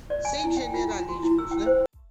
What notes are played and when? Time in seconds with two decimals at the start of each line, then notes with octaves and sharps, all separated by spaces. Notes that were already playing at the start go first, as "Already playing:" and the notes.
0.10 D5
0.25 G#5
0.44 E4
0.57 G5
0.74 F4
0.91 A#5
1.09 F#4
1.23 E4
1.39 E6
1.51 G5
1.66 C5